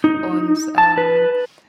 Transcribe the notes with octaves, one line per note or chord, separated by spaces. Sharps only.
D#4
A5
B4